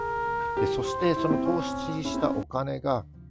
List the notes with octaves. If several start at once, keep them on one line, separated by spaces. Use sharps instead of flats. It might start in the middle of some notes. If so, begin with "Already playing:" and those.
Already playing: G#4 A#4
G4
C5
E4
C4
C#4
C#4 E4
C4
C#4